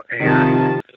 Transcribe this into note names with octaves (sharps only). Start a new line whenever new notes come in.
C3 D#3 F3 A5